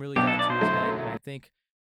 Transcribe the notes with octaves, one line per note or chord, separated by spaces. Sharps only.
B1 B2 F#3 B3 D4 G4
A4
D5
C5
G1 F#2 F#3 A3 E4